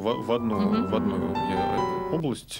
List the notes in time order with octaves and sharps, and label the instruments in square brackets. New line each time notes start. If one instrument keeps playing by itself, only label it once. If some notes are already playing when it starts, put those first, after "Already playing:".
[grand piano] B2 B5
D6
F#1
C6
G3
E6
E2
G3
A5
G3
G5
F#3 B5